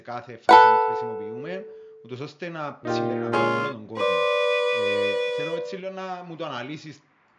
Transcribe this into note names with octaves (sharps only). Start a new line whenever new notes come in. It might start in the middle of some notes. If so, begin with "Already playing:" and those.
A4 B4 F#5
A#2 D#4 F4 G4
G#3 F4 G#4 C#5
B4 C5 D5